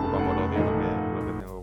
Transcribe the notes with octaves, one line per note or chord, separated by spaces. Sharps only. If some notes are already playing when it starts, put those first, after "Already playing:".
Already playing: F1 D#2 C#3 A3 A5
F#5
A#2 F3 A3 D#4